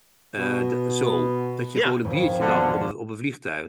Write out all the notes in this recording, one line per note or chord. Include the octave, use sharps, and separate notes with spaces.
B2
D#1 G#1 F2
B2 D3 F6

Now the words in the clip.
Uh, zo. Dat je ja. gewoon een biertje nam op een, op een vliegtuig.